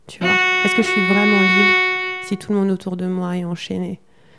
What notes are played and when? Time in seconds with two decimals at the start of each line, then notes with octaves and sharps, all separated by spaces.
0.22 F#4
0.83 F#4